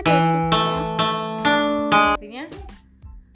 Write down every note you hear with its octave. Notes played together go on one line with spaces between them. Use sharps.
E3
A3
A3
D4
G#3